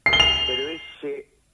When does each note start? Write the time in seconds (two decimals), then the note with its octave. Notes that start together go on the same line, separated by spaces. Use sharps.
0.06 C7
0.13 G7
0.20 F7